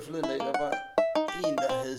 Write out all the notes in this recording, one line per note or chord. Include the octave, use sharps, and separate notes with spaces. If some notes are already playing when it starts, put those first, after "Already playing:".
E4
A#3
F#5
G5
E5
D#4
G4
D#5
F5
C4